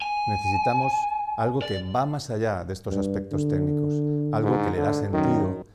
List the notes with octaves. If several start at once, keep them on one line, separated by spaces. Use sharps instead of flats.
G#5
D5
G2
D3
G#2
D3
F#2 D#3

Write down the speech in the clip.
necesitamos algo que va más allá de estos aspectos técnicos, algo que le da sentido